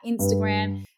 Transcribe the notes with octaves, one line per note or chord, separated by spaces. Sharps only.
G2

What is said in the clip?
Instagram,